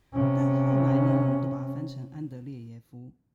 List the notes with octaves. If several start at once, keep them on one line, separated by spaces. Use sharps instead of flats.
C3 C#4